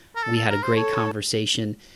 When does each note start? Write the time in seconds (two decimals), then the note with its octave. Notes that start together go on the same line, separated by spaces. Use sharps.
0.16 A#4
0.23 A4
0.36 A4
0.49 A#4
0.62 C5
0.76 A4 C#5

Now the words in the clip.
We had a great conversation.